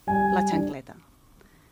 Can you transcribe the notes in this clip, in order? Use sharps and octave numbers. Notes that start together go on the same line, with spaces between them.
G3 G#5
D4